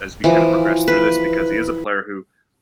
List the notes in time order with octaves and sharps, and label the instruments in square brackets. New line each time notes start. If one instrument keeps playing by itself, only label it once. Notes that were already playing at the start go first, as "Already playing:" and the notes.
[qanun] E3 F3 D6
B4